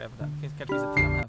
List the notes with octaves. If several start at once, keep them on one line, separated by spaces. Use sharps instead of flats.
D3
D4 G4 B5 F6
A#1 F2 D3 C7